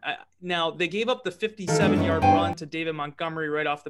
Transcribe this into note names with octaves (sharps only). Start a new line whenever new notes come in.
D#3 A4 F5
G#3 B3 D4 A4 G#5
F#2 B3 C#4 F4 C#5 E5
G#3 A#5
G2 B3 B4 C5 G5 G#5
D5